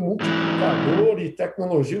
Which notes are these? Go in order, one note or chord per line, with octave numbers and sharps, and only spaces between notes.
G#2 E3